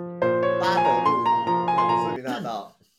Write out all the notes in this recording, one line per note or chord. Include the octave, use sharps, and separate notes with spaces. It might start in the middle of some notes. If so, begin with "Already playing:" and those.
Already playing: F3
A#2 C5
C#5
F3 A#5
G#5
A#5
A#2 C6
A#5
F3 A#5
G#5
C6
A#2 A#5